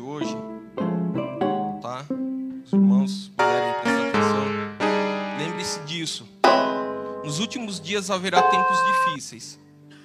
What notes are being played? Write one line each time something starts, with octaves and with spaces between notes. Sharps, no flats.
A3 E4
F3 G#3 A3 C#4 C5
C3 E4 C5 D5
D#2 G#3 D#4 G4 C#5 F#5
C4
G3
F#4 G#4 D5 A#5 F6
A#3 C#4 A6
G#2 G#3 A4
G3 D4 D#4 G#4
E3 G#3 C4 B4 C#5
G#4 A4 C5 F#5